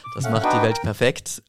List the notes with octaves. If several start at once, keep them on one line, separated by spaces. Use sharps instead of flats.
D6
A3 C#4 F5 F#5
B3 D4 D#4 F#4 B4 G5
A#4 G5